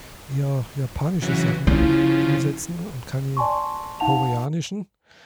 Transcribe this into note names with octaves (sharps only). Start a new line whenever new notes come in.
C#3 E3 F#3
C#3 F3 E4
D5 G#5 A5 C6 C#6
D#4 F5 F#5 A5 F7